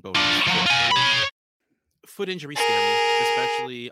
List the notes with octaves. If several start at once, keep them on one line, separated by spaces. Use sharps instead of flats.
D4 F4
F3 F#3
F4 G#5
C#5 B5
G#4 A#4